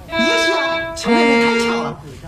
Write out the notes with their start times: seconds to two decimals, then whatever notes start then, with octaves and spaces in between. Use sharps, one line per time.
0.10 E4
1.05 A#3 F5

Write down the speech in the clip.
你也是啊，小妹妹太巧了。